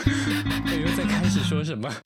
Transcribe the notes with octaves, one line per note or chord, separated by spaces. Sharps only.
G#2 C#4
D4
A1 C#4
C#4
A1 C#4
G#3
G#2 G3
F3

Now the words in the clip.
我又在开始说什么？